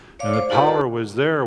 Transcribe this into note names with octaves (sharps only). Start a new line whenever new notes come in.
C#5 D5 F5 D6
C5
D#4 F4 G4 A4 B4 D5
A5